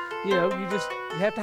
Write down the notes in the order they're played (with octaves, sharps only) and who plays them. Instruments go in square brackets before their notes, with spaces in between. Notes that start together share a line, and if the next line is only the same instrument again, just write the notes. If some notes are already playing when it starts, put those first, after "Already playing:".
Already playing: [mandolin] F4 B4
A4
C4 C5
C4
D#4 B4
F#4
A4